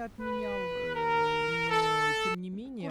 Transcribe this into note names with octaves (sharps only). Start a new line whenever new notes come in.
B4
A#4
A4